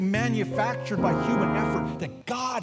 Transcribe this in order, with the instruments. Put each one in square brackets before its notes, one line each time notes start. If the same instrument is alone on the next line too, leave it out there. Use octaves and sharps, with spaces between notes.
[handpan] C3 F4
C5 C#5
[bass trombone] D#2 [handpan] F3 C4 [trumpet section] E4 G#4 A#4
[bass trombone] D#2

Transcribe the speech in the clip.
manufactured by human effort, that God